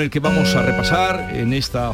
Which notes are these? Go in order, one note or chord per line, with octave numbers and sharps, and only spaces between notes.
F#2 F#3 F#5